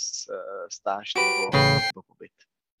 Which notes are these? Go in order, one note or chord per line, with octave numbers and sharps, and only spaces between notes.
F#4 G4 B4 D7
A1 C#3 B4 G5 C7